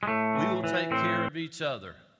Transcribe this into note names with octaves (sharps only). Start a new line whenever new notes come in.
G#3
A2 A3
E3
E3
A2 C4